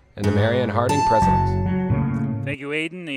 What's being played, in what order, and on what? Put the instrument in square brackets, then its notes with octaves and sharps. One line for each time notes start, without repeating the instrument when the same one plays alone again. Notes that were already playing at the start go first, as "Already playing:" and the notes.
[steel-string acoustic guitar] G#2
A5
[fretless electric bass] F#1 F#3
F#3
A2 C#3 A#3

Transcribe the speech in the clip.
and the Marion Harding Presidents. Thank you, Aiden.